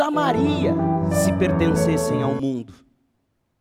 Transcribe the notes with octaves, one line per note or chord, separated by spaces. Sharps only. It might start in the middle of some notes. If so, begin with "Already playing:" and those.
E3 B4
A4
F#2
D4
E3
E4
E3 G4
F#2
D5
F#2
E2 C#5
B4
A3
C#5
A3
C#5
B2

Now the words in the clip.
amaria se pertencessem ao mundo